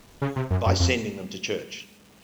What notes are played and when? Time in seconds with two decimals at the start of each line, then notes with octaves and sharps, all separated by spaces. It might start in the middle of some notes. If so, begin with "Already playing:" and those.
0.22 C#3
0.36 C3
0.50 F#2
0.66 F#2
0.80 F2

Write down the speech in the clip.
by sending them to church.